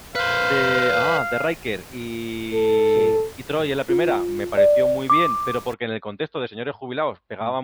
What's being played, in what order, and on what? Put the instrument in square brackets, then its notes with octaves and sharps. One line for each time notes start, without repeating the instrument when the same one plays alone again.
[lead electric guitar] B4 C5 [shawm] F5
[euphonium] A4
[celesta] F4
D5
D6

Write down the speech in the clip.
de, ah, de Riker y, y, Troy en la primera me pareció muy bien, pero porque en el contexto de señores jubilados pegaba mm.